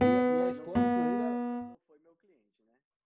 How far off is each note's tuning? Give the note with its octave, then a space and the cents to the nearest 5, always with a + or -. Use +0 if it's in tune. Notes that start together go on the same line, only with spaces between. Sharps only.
B3 +15
B3 -35